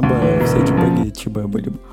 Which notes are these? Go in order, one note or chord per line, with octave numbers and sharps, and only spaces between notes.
D2
E3
E1
C#3
F3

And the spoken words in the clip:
бы все JPEG ЧБ были бы.